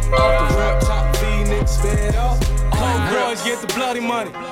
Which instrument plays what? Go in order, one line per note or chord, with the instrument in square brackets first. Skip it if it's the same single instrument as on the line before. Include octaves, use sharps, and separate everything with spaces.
[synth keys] C5 E5 C6 D6 C7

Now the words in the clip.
off the rip. Chop feed niggas sped off. Coke boys get the bloody money.